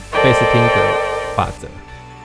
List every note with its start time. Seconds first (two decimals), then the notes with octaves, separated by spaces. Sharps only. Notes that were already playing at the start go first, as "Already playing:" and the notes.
0.13 A4 A#4 C5 D5 D#5 G5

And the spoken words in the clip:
费斯汀格法则，